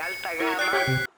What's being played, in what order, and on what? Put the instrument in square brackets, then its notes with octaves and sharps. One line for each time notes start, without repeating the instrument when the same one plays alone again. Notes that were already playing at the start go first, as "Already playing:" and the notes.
[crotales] C#7
[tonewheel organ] E4 A#4 C#6
[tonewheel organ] D5 G5 [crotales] F#6 C7
[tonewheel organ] G4 C#5 G5 [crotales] B6
[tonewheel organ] C3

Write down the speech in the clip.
alta gama,